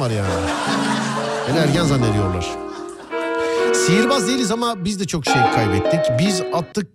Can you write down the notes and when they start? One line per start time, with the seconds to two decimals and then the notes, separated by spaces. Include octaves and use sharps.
0.23 D4 B4 E5
0.67 C#3 G3 A3
1.17 A4 C#5 D5 F5 A5
1.51 E3 F3 A#3 D#4 F4
1.73 A#1 G#3 C#4 A5 C#6 C7
2.01 D#4 F4 G4 F5 C6 D#6
3.10 E4 A#4
3.57 A#3 F#4
5.27 G4 A#4 G#5
5.45 D#4 F4 A4
5.85 D#5
6.26 F#4